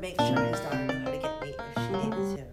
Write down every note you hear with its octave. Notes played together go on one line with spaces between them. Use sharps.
A#2 D4
C3
A#2 A#4
G3
C3 G4
D5
C4
D#4
C5
A#3
A#2 A#3
G3
F#3
A3
F#3 G3